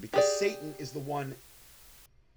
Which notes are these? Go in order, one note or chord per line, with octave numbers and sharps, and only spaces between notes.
G4 G#4 D5